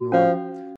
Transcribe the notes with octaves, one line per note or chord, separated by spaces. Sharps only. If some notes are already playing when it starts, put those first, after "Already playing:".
Already playing: F#4
F3 C#4